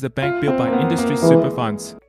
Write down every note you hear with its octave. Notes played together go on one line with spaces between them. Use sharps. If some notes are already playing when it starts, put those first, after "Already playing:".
F4
C4
A#3
B3
A#3
E3 G#3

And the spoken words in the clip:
the bank built by industry super funds,